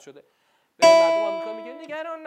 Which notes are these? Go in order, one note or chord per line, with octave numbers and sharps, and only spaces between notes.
E4